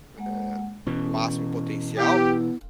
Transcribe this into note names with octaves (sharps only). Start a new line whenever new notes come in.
G#3 A#3 F#5
B2 E3 C#4
B3 E4 G4